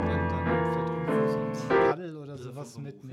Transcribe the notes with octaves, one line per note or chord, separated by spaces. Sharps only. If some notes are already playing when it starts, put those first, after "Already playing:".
Already playing: F2 E3 A3 D4
E3 A#3 F4 A#4
D3 A3 C4
F3 C4 E4 G4 A#4